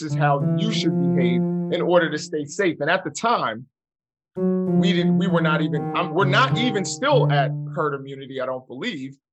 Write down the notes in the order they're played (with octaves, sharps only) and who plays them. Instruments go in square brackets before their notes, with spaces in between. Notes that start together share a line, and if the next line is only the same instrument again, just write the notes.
[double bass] D3
E3
F3
F#3
F3
F3
E3
D#3
C#3
D#3
D3